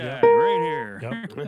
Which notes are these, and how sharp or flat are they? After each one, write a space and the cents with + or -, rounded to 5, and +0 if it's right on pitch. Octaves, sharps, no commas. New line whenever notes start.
A#4 +10